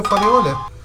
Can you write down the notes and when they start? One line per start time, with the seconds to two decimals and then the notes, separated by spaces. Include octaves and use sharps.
0.05 D#6
0.11 D6
0.16 G#5
0.22 C6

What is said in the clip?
Eu falei, olha,